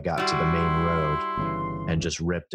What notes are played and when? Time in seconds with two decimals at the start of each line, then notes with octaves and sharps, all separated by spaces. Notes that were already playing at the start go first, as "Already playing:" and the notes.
0.18 G3 E4 F#4 C6
1.37 G1 C#3 E3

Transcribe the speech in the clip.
got to the main road, and just ripped